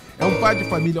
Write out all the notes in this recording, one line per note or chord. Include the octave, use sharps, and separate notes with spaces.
A2 C#4 D#4 A#4 B4 D5 D7